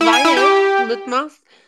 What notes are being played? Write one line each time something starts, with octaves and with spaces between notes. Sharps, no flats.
E4
G#5
E4
G4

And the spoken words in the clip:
Wild mitmachst,